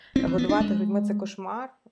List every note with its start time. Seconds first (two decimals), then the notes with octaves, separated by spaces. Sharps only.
0.16 C4
0.27 E3
0.38 B3
0.49 D4
0.60 G#3